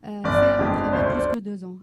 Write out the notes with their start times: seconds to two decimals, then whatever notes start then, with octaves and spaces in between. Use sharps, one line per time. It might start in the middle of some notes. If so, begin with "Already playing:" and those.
0.24 G1 D5
0.59 F2 D3 G#3
0.93 D2 C5
1.03 C5
1.10 D5